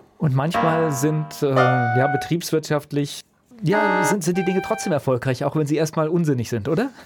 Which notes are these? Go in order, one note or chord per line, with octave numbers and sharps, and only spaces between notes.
G2 A#3
D5 D#5 F5 F#5
D4 D#4 G#4
G5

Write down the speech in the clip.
Und manchmal sind äh, ja betriebswirtschaftlich ja, sind, sind die Dinge trotzdem erfolgreich, auch wenn sie erstmal unsinnig sind, oder?